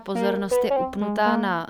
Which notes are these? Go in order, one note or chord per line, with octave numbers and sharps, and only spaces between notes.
A#3
B3
C#4
C4
G#3
A#3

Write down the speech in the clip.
pozornost je upnutá na